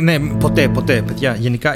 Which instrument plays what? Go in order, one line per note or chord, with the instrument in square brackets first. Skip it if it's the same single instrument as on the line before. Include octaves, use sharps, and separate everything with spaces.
[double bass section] A#1 A2